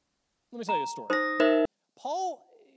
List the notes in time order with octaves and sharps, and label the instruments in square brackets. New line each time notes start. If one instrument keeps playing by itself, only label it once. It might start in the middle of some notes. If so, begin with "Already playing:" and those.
[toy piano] A#5
[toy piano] D#4 C5 [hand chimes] D#6 A#6
[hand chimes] D#4 A#4 E5 [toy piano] C5